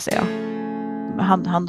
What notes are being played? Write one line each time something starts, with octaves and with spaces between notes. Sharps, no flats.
C#3 F3 A3 C#4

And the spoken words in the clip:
säga. Han, han